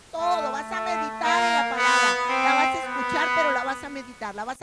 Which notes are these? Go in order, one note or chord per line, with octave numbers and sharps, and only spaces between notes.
A3
A3
A#3
B3
C4
B3